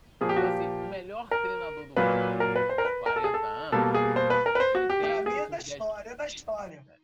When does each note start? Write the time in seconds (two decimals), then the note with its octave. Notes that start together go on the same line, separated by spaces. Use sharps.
0.21 A#2 F3 A#3 G#4
0.29 G4
0.36 F#4
0.44 G4
1.31 A#4
1.96 A#2 F#3 A#3 B4
2.40 A#4
2.56 B4
2.69 C5
2.78 A#4
2.85 B4
3.06 A#4
3.16 A4
3.24 G#4
3.34 A4
3.72 B2 G3 A#3 A4
3.94 G#4
4.16 C5
4.30 B4
4.46 A#4
4.55 B4
4.60 C5
4.75 F#4
4.90 G4
5.04 G4
5.26 G#4